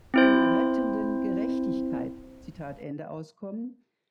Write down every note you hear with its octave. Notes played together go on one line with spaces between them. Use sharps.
C4 E4 C5